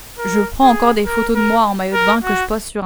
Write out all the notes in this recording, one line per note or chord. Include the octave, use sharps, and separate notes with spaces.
A#4
G#4
A#4
A#4
A#4
F#4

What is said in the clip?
Je prends encore des photos de moi en maillot de bain que je poste sur